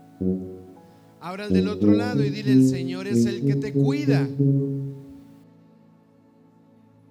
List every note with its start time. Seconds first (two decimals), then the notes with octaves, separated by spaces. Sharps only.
0.21 F#2
1.50 F#2
1.81 G#2
2.14 C#3
2.46 C3
3.10 A#2
3.42 C#3
3.75 C#3
4.07 C#3
4.39 C#3